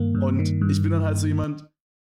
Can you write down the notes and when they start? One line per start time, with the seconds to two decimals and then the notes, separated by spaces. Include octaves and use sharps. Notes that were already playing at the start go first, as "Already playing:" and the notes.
Already playing: G2 D#3 A#3
0.15 G2
0.39 D#3
0.61 G2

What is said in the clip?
Und ich bin dann halt so jemand,